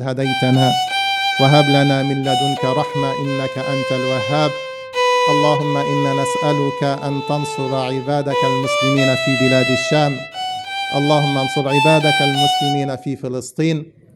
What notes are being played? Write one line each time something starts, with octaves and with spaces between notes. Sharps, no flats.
G5
F#5
G5
F#5
B4
B4
C5
C5
B4
B4
A4
B4
D5
E5
F#5
G5
A5
G5
F#5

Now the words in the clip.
هديتنا وهب لنا من لدنك رحمة إنك أنت الوهاب. اللهم إنا نسألك أن تنصر عبادك المسلمين في بلاد الشام. اللهم انصر عبادك المسلمين في فلسطين.